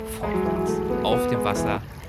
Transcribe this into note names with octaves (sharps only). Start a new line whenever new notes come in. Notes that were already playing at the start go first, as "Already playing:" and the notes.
Already playing: A3
G#3
F#3
E3
F#3
A3
B3
B3
G#3
E3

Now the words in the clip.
vorwärts. Auf dem Wasser,